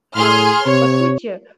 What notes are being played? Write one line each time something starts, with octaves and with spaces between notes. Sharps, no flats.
A2 G#4 C6 F6
C3 C#5